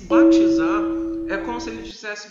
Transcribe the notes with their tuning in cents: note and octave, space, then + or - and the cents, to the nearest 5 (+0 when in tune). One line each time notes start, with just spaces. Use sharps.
E4 +0 C#5 +0